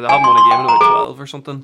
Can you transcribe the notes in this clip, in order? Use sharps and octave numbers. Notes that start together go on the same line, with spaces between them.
G#5
C6
C6
G5
A#5
G#4